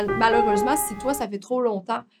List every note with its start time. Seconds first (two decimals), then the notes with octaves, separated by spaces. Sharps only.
0.08 G4
0.32 G#4
0.55 G#4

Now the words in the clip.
malheureusement, si toi, ça fait trop longtemps